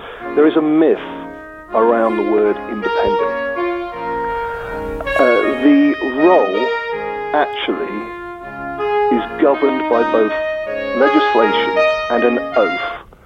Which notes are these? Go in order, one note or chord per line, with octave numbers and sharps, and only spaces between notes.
C#3 A#3 C#4 F4
C#3 F3 A#3 D#4
G#2 G#3 C#4 F4
F4
G#2 G#3 C#4 G#4
A#4
C#3 A#3 C#4 C#5
F4
A#2 F3 C#4 A#4
D#3 G#3 C#4
C#5
C#3 A#3 C#4 D#5
G#2 G#3 C#4 D#5
A#4
G#2 D#3 G#3 C#4 G#4
G#2 F3 A#3 C#4 F4
C#3 G#3 C#4 F4
G#4
A#2 F3 A#3 C#4 F4
D#4
A#2 G#3 C#4 D#4
D#5
G#2 G#3 C#4 C#5
G#4
A#2 G#3 C#4 A#4
D#5
C#3 A#3 C#4 D#5
F5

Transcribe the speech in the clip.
there is a myth around the word independent. Uh, the role actually is governed by both legislation and an oath